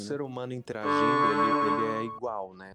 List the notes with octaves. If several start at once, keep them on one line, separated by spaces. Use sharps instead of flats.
D3 C#6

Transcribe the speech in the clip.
ser humano interagindo, ele, ele é igual, né?